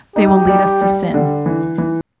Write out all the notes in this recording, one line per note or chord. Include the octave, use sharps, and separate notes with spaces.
D#4 G4
G3
G3
D3
E3
E3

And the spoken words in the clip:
they will lead us to sin.